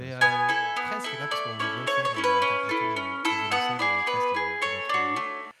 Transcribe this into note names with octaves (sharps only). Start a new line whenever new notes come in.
B3 G#5
E4 A4
B3
E4 A4
A3 D5
C#4 E4 A4 C#5
A3 C#5
C#5
C#4 E4 A4
B4
C#4
E4 A4
C#4
E4 A4
B3 F#5
E4 G#4 D5
B3 B4
E4 G#4
A3 C#5
D4 F#4
A3